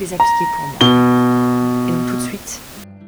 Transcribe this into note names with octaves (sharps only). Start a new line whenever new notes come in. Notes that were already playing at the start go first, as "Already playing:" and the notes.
A#5
B2 G7